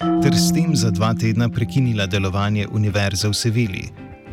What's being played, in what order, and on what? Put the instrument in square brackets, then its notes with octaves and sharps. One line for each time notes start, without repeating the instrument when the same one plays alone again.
[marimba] F3 E4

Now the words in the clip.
ter s tem za dva tedna prekinila delovanje univerze v Sevilji.